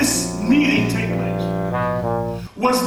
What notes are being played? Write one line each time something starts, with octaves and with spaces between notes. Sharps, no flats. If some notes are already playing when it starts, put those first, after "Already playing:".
Already playing: A#1 F#2
F3
F3
A#1
G2 F3
F3
G#2 B2
A#1 A#2